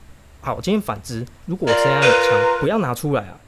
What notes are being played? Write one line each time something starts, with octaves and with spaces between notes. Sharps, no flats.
F4 A#4 D5
B4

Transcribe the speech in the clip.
好，今天反之，如果我身上有枪，不要拿出来啊！